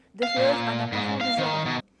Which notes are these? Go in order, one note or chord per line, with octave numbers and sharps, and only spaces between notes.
F5
A#2
G#2
F5
D#3
B2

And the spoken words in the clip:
derrière un apparent désordre,